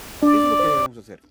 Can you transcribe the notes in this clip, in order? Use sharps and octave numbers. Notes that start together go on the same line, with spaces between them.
D4 D5
C5